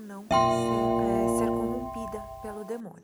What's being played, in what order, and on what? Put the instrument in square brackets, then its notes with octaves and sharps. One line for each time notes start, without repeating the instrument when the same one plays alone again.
[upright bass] F#1 B1 [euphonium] A#2 [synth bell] E5 G5 C6